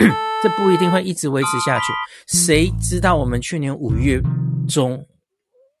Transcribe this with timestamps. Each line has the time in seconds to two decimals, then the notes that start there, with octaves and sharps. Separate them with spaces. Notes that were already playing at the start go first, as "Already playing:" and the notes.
0.09 A4
1.41 A5 C6 D#6 F6 D7
1.76 B5 B6 G7
2.34 F3
2.53 A1
3.89 A#1 E2 C3
4.24 C3 D#3 F3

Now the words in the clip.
这不一定会一直维持下去。谁知道我们去年五月中